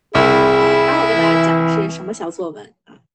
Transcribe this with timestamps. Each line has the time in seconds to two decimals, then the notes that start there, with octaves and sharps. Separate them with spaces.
0.15 C2 E4 G#4
1.16 E3